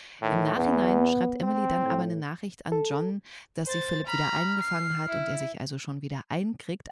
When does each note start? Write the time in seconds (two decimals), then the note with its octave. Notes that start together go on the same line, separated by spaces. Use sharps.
0.22 A2 D#3
0.56 E2 B3
1.43 C4
1.84 A2
2.72 A4
3.66 C5 A6
4.07 A#5 B5 F6
4.61 C7
5.08 E4